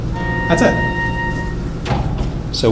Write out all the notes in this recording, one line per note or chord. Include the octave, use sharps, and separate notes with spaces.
B2 F3 A#5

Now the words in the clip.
That's it. So